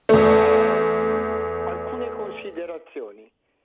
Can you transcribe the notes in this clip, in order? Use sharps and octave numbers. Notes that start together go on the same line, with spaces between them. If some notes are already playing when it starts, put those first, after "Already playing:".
E2 A3